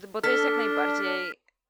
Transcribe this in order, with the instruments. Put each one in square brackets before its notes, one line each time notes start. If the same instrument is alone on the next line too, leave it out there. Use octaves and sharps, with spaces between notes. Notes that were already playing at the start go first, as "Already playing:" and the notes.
[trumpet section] D4 [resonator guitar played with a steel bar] A4 [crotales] F6 B6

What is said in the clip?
Bo to jest jak najbardziej